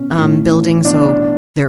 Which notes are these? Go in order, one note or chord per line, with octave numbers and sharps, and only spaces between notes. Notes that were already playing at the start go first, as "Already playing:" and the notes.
Already playing: B2 C#4
A2
E3
B2 D4
B2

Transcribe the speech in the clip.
um, building. So they're